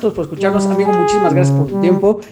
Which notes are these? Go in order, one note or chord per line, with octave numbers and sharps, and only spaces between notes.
G3
G#4
C#3
G3